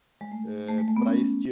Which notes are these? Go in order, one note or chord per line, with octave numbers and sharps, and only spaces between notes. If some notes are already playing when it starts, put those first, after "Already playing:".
G#3
A3
A3
G#3
A3
B3
C#4